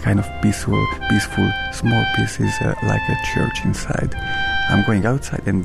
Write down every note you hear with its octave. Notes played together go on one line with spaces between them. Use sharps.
F5
C6
G5
G5
G5
A5
A5
G5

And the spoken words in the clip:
kind of peaceful, peaceful, small pieces uh, like a church inside. I'm going outside, and